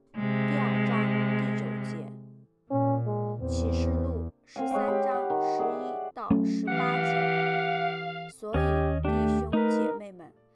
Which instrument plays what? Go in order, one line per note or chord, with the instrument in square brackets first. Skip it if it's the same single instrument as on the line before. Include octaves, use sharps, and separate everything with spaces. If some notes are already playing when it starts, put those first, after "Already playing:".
[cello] C3 G#3
[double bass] A#2 [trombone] C#4
[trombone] G#3
[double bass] E2 [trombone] C4
[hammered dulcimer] C4 F5 G#5
G#3 C#5 F5 G5
G4 F5 B5
F#5
D#3
G#4 D5 E5 F#5
[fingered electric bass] F#3 A3 C#4
[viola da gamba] E3 G4 [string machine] F5 [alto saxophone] F#5
[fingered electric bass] D#2 [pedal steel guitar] C#4 D#5 G#5 [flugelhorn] G4
[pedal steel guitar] A3 D4 [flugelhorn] G4
[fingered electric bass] A3 [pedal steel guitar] D#4 B4 [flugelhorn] A#4